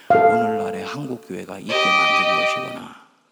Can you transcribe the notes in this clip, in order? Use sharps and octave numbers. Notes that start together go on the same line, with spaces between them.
A4 F5
G4 D#5